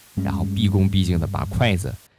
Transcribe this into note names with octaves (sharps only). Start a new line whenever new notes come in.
G2 G3 G#3 C#4